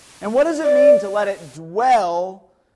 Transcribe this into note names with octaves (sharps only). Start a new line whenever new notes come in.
D5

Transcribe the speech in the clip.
And what does it mean to let it dwell